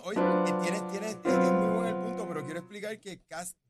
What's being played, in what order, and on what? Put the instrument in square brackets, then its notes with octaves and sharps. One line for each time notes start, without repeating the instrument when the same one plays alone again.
[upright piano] F#3 D4 F4 B4 C5
F#3 B3 C4 F4